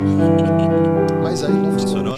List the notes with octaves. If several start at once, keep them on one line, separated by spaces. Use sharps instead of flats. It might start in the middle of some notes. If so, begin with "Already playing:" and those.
Already playing: G2 D3
E3
E3
E3
G4
B2
G3
B2